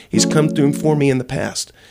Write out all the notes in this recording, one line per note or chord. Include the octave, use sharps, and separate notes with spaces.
F3 A3 C#4